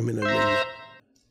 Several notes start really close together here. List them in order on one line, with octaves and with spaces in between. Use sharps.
C5 E5 A#5